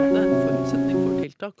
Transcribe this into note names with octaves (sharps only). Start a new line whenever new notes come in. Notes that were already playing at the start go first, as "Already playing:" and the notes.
Already playing: C#4 C#5
F#3
C3
C3
C#4
F#3